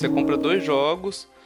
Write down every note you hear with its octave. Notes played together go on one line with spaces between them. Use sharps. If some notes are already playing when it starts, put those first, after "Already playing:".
D#3 C#4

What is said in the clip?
Você compra dois jogos,